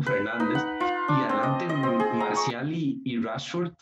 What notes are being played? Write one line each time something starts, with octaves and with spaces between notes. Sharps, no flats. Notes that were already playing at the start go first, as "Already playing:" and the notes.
B4
D#4
F#5
F4
D4
C4
D#5
D#5
C4
G#4
A#5
C#6